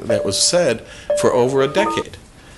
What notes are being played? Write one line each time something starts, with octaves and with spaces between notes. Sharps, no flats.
D5
D5
A4
E4
A4